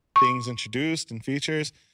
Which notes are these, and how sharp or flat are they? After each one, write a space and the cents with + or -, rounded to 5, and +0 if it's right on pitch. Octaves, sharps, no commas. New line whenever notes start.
C#6 -15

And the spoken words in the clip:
things introduced and features.